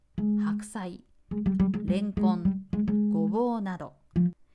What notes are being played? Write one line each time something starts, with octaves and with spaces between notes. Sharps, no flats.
G#3
G#3
G3
G3
G#3
G3
G#3
G3
G#3
G#3
F3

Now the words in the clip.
白菜、レンコン、ごぼうなど。